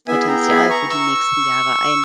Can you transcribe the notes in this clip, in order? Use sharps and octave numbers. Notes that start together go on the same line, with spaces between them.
B3 E4 G#4 E5 G#5
G#5
G5 A#5
G#5 B5
A#5 C#6
C#6 E6